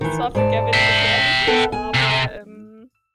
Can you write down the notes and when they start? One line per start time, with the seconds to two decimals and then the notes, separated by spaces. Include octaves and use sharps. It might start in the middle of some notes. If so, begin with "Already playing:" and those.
0.01 D#3 E3
0.35 G#2 D5 A5
0.74 E5 G5
1.47 B3 A4 B4
1.72 G#5
1.95 C3